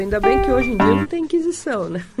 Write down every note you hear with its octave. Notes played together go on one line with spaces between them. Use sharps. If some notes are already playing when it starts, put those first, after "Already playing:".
G4
D7
G2